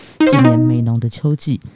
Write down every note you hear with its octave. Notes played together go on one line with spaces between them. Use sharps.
D#4
C5
C#4
C4
D#4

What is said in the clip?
今年美农的秋季，